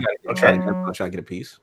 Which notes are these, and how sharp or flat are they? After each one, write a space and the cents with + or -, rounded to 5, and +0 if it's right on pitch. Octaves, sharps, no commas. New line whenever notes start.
F#3 -15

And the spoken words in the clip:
gotta Okay. try, to, try to get a piece.